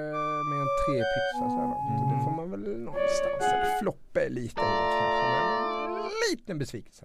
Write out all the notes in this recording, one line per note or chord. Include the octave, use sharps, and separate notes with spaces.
D6
C#5
F#5 G6
B3 G#5
C#3
C#5 D5
G#4 F#5
A3 F4 A4 D5 A#5